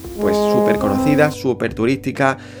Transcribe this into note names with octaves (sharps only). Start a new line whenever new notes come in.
G#3
C4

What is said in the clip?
pues súper conocida, súper turística,